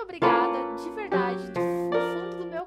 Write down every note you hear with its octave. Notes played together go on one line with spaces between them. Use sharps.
A#3 C#4 E4 F4 A4 B4
F#3 G4
F3
A#4 D5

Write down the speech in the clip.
obrigada, de verdade, de do fundo do meu